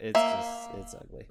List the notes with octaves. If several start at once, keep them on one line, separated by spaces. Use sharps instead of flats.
A#3 E5